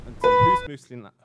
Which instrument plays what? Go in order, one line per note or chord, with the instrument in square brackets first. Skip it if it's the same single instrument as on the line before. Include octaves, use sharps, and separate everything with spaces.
[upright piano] B4 [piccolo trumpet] B5